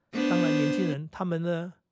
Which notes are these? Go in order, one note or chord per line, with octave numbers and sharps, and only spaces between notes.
B3 D4 C5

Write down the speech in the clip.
当然，年轻人他们呢？